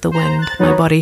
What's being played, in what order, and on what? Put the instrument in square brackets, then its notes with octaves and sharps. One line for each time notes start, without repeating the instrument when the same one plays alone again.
[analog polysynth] C5 A#5
F#6 A6
F#3 D#4 F#4 B4 C#5